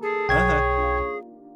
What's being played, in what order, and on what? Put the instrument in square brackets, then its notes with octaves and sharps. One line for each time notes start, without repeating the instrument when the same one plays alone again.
[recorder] G#4 [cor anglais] A4
[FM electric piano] B1 [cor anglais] C#5 [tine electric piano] G5 G#6